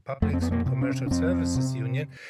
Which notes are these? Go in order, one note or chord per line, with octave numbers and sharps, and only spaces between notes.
F2 A3
C4
B3
A#3
C3
C#4
C#4
F2 C4
C3